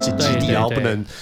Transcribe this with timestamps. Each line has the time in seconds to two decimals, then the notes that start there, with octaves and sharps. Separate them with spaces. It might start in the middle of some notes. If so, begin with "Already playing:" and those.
Already playing: A3 C4 E5
0.09 G2
0.25 E3 E5